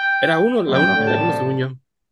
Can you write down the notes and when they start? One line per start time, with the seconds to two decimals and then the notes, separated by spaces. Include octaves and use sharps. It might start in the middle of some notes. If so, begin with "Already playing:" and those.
Already playing: G5
0.74 C3 G5
0.92 C3
0.96 A2 D3
1.07 G3 A5
1.17 C3 F3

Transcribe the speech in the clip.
Era uno, la o uno, no la sé. uno según yo.